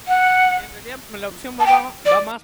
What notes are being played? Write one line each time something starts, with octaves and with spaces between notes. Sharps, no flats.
F#5
A5
G5
D5